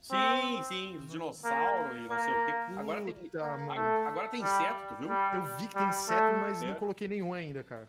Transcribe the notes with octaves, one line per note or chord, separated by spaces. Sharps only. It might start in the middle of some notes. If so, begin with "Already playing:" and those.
C4
A#3
A#3
A#3
A3
G3
G3
G3
A3